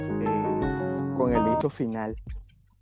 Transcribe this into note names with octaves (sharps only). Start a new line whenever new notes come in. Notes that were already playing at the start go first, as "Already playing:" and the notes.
Already playing: D#3 C#5
G#3 D#4 F#4
D#3 A4
G#3 D#4 F#4
C#3 F#4
F#3 C#4
C#3
F#3 C#4
E2 D#4